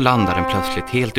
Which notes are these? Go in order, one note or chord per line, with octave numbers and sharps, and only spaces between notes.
C4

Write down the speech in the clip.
landade den plötsligt helt